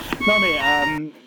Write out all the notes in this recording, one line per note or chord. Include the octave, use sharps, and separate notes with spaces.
C#6
A#5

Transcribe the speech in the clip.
Non, mais euh,